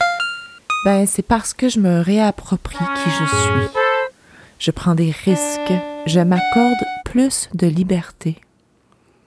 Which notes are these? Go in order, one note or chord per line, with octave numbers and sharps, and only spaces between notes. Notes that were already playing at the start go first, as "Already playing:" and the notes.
F5
F6
D#6
C#4 A#5
F#2 A2 G#4
A4 C5 B5
D4
F#5